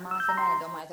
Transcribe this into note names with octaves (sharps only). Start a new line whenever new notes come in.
E6
G6
A#5
C6